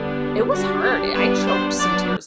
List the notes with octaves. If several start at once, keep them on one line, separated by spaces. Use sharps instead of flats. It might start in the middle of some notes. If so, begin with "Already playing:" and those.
Already playing: D3 G3 B3 D4
G3 D4 F#4
G4
G3 B3 D4 B4
C5
F#3 B3 D4 D5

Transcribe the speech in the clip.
it was hard I choked some tears